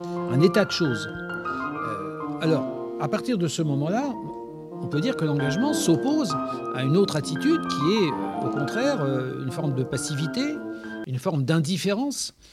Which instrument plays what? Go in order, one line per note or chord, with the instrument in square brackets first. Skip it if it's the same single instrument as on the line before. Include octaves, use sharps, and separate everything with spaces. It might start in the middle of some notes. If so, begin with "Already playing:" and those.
Already playing: [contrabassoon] F3
[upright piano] C6
D6
F6
F6
[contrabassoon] D#3 [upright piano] G6
[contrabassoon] F3
[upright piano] F6
[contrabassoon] A#2
[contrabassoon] C3 [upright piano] D#6
[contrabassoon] D3 [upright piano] C6
[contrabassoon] D#3 [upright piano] D6
[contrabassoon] D#3
[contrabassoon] D3 [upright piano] C6
[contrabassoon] C3
A#2
A2
F2
G2
[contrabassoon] A2 [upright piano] A#5
[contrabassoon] A#2
D#3
F3
[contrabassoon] D#3 [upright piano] F6
[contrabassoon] D#3
[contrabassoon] C3 [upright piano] G6
[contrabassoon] A2
G2
A#2
C3
[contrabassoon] C3 [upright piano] D#6
[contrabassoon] C3
A#2
A2
G2
F2
[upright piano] G6
D#6
D6
C6
A#5
[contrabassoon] G2 [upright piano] A5
[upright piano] G5
[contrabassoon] A2 [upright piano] F5
[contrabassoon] A2 [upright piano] D#6
[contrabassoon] A#2 [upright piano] F6
[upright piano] G6
[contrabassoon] D3 [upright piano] D#6
[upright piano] F6
[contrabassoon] D3
F3
F3
D#3
[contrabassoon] D3 [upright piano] F6
[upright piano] G6
[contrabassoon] C3
[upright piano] F6
[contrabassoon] A#2
A2
[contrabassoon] A2 [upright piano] G6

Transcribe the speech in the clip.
un état de choses. Euh, alors, à partir de ce moment-là, on peut dire que l'engagement s'oppose à une autre attitude qui est, euh, au contraire, euh, une forme de passivité, une forme d'indifférence